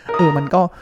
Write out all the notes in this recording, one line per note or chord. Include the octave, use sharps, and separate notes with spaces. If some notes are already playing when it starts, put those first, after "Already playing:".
A#4
D#6
A#5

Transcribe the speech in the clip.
เออมันก็